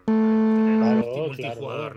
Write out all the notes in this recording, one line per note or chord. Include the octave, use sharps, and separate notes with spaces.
A3